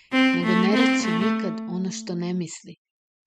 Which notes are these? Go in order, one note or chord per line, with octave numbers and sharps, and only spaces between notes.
C4
A3
C4
A3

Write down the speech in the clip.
nego ne reći nikad ono što ne misli,